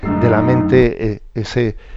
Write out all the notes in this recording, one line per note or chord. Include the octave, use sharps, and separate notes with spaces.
F#2 D3 G3 A3 D#4 E6 C7